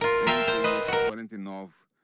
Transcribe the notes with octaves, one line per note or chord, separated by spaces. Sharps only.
F4 A#4
A#4 E5 F5 G5 A5
C5
B4 D#5
F#4 A#4